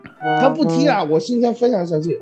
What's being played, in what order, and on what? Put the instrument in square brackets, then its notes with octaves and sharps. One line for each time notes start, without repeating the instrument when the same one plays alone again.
[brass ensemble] D#3 [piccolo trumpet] F#5
[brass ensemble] E3